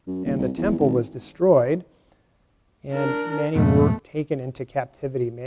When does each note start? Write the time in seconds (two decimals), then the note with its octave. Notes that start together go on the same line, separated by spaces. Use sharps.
0.07 F#2
0.25 D#1
0.39 C2
0.57 E2
0.79 G#1
2.93 D4 A#4
3.55 F2 G#2 B2 A3